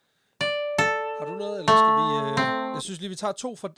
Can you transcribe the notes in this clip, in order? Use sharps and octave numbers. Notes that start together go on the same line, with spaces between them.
D5
A4
A3
C4